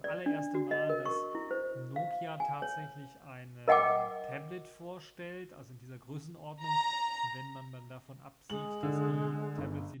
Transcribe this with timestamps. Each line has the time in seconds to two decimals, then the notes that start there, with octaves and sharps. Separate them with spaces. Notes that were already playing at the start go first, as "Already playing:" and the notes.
0.04 D5
0.26 D4
0.55 F#4
0.71 D#5
0.89 A#4
1.05 C#6
1.35 E4
1.51 C5
1.96 F5
2.40 G#5
2.62 C#5
3.68 A#4 D#5 F#5 G5 D6
6.64 A#5
8.50 G#3 F#7
8.83 D3
9.58 G1